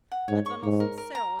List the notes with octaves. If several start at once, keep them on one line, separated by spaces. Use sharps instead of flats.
F#5
G#2 C#5
C#6
G#2 C#5
A#4
A#4
A#5